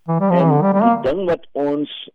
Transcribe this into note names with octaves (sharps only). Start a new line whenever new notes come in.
E3
G3
F3
E3
D3
G3
G3
A#3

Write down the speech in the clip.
En die ding wat ons